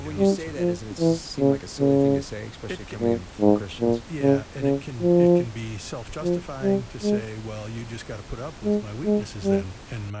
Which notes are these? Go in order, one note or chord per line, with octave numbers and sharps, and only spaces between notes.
G3
F3
E3
C#3
C#3
A#2
G#2
A#2
C#3
C#3
F3
F3
G3
G#3
G#3
G#3
G3